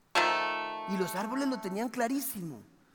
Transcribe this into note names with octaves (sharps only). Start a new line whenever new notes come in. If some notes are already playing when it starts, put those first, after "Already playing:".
D#3 F3 A3